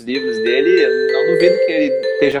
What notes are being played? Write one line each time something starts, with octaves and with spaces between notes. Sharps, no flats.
A4
G4
A4
B4
C5
A4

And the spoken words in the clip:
livros dele, não duvido que ele esteja